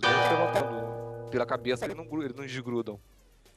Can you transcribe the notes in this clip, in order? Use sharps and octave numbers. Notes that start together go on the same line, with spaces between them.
A#2 B3 D5 D#5 G5 G#5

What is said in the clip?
Mesmo se levantando pela cabeça, eles não, eles não desgrudam.